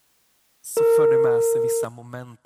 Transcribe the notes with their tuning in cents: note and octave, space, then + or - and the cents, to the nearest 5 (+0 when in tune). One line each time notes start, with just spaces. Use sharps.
A#4 -20